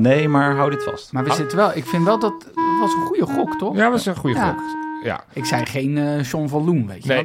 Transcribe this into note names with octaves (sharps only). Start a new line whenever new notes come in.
A4
G#4
G#4
E4
E4
C#4
D#4
E4
D#4
D#4